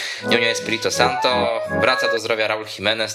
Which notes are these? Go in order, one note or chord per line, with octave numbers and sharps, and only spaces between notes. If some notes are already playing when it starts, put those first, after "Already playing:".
A2 G#3 B3 B4
F#2 E3 G#3
F#2 E3 G#3 C#5
F#5
A5
F#2 E3 G#3 G#5
E5
D#5
F#2 E3 G#3 C#5